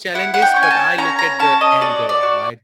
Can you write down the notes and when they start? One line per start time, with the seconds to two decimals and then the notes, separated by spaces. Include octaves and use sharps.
0.14 E4 F#5
0.34 F#5
0.42 G5
0.56 C#4
0.63 G#5
0.71 A5
0.98 C#4 A#5
1.19 A#5
1.39 C#4 A5
1.61 D#5
1.81 F#4 D5
2.09 D5
2.23 F#4